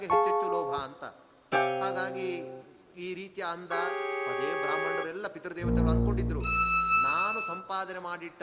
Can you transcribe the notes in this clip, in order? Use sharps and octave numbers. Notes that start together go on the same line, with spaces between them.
G#4 F5 A5 C#6
C3 C4 G4 C#5 F5 G#5
G4 G#4 C#5 C#6
A#1
E6